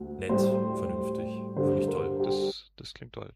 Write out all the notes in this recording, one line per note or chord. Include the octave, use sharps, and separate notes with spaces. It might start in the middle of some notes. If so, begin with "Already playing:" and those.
Already playing: D2
A2 G3 C5
G2 D3 G3 C5
A#4
G4